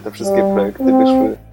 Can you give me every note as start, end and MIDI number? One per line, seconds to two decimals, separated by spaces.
0.22 0.62 55
0.80 1.23 60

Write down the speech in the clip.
te wszystkie projekty wyszły